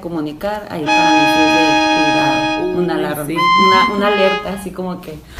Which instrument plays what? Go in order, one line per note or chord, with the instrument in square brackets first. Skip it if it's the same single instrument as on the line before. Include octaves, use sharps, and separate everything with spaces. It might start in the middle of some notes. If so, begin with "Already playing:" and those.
[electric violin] D#4 G#5
[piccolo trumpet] C6
G#4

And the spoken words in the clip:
comunicar, ahí para mí sí es de cuidado, Uy, una alarma, sí. una, una alerta, así como que